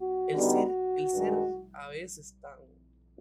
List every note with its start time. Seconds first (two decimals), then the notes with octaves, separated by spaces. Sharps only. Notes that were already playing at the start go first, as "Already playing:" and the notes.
Already playing: F#4
0.32 D3 G3 B3 D#4
1.12 G2 D#3 G#3